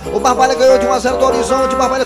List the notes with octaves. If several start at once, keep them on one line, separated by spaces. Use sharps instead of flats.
C#2
D#3
G3
G2
D#2
C4